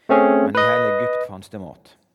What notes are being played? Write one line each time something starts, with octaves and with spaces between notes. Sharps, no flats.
A3 C4 C#4 G#4
B4 D#5